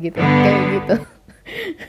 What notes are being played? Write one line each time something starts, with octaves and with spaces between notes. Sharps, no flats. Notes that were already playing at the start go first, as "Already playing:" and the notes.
G2 D3 B3